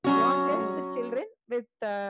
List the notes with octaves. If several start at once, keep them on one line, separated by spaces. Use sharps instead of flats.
F#3 C#4 F#4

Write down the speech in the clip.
நாட் ஜஸ்ட் சில்ட்ரன் வித்